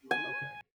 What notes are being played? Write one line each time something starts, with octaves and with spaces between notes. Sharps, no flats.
G#5